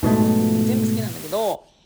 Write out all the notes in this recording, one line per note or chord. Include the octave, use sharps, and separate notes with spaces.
G#2 B2 G#3 A3